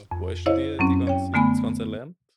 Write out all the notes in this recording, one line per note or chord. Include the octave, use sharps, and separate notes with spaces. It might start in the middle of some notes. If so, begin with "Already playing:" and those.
F2
E4 C5 C#5 D#5 F5
F#2 F#3 C4 C#4
C#5 G5
D3 A3 B3 G#5 B5